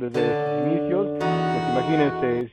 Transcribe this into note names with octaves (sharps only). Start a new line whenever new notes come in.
D3 C#4 A5
E2 D#4 F#4 F#5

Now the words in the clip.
desde sus inicios, pues imagínense,